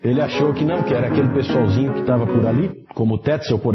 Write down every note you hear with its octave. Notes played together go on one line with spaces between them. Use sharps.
B2
G#3 C#4 G#4 B4
F2
F3 G#3
G#1
G#2 D#3 A#3
F#2
D#3 A#3
C#3
G#3 C#4 F#4
B2
F#3 B3
D#2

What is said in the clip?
Ele achou que não, que era aquele pessoalzinho que estava por ali, como Tetzel, por